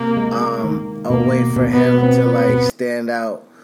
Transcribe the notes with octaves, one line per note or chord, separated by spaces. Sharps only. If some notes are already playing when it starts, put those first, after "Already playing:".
Already playing: C3 A#3
G#3
D#3
B2 A#3
B2
B3
B3 C4
B2